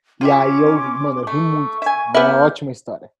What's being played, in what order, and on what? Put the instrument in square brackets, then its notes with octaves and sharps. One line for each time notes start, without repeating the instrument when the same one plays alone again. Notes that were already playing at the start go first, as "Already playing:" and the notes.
[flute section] C#4 C6 D6 [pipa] F4 G4 E5
[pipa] A3 [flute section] C#6
[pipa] E5 G#5
[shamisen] B3 E4 [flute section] D6 F6 G6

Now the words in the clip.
E aí eu, mano, eu ri muito. Assim. É uma ótima história.